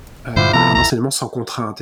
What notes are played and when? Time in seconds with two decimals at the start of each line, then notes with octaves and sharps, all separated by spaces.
0.36 G2 A#2 D3 E4 F4 G4 C5
0.53 C3 F3 B3 E4 A4 B4 A#5
0.75 A#1 E2 A#5